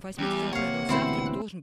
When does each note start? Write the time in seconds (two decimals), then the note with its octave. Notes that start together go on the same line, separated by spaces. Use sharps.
0.18 E2 G3 G4
0.53 C3 A#3 C#5 F5 F#5
0.89 D2 B2 E3 C4 E4 C5